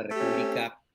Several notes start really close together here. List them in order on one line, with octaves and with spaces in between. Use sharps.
A3 G4 C#4 C4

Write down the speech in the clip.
la República